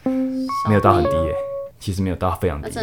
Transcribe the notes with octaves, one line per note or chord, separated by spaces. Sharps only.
C4
C#6
F4
C#5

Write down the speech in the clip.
没有到很低耶，其实没有到非常低。